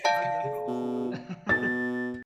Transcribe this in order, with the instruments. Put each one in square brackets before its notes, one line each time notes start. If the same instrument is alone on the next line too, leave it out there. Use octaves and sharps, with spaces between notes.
[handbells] D5 F5 A5
[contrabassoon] B2
[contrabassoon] B2 [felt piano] A6